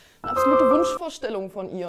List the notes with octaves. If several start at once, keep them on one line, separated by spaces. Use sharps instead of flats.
E6
C5 D#6
D6
D6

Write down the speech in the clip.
eine absolute Wunschvorstellung von ihr.